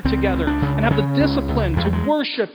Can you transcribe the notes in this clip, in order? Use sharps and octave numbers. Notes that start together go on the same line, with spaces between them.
C#2 C4
C#2
D4
C#3
C#3 C#4
C#2
C#2
E2 G#3
A3
G#3